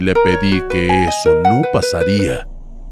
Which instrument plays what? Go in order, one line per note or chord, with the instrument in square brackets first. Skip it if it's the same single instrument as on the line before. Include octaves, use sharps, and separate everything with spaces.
[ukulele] A#4
C#5
F#4
B4
G#5
D#5
A#4
F#5
B4
B4
B4
B4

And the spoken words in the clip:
le pedí que eso no pasaría.